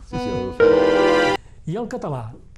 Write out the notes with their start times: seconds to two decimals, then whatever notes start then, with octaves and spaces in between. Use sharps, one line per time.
0.13 B3
0.60 E2 G#2 F4 G4 A#4 B5